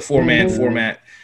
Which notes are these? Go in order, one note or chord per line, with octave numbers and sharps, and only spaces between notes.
E3
D#3
F#3
A2